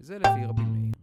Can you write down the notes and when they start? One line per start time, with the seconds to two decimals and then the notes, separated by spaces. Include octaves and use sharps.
0.24 A2 G4
0.57 A2